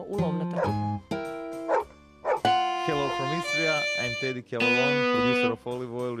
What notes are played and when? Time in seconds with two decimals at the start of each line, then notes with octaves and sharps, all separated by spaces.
0.18 F3
0.64 G#2 G#5
1.11 E4 A#4 G5
2.45 F4 F#5
3.45 D5
4.61 B3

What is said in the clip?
u lov na tartufe. Hello from Istria. I'm Teddy Cavalon, producer of Olive Oil.